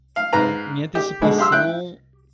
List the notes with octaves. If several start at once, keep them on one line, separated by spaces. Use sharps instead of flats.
F5
G#2 B4 F5 A#5
G4
B2 D3 G#3
G4 F5 C6 E6
E4 G5 F#6